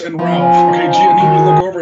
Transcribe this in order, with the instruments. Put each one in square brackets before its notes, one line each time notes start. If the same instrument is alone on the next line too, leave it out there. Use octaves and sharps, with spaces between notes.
[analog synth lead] F3 [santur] B3
[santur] C#4
F4
D#4
C#4
D#4
F4
[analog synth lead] D#3 [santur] F#4
[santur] G#4